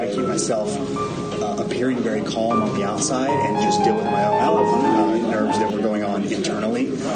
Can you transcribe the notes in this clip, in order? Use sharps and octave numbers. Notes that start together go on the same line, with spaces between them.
C#3 E6
F3 G#3
C#3 D6
F3 G#3
C3
D#3 G3
C3 D6
D#3 G3
C#3 A#5
G#5
F3 G#3
G5
C#3 G#5
A5
F3 G#3
A#5
A2 A5
F3 A3
A5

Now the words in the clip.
to keep myself uh, appearing very calm on the outside and just deal with my own uh, nerves that were going on internally,